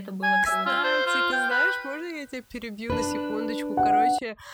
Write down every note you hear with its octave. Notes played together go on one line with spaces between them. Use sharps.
G#5
E5
F4
C5
F4
G5
B4
D4 B4
F#5